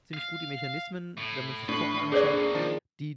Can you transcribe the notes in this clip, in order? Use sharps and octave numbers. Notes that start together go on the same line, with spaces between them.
F5
A2
A2 D4 B4
A#3 C4 G#4 C5 D5
D#3 F3 D4